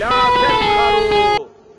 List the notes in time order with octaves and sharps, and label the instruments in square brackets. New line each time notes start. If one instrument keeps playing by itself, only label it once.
[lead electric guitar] B4
B4
B4
A4
G#4
G#4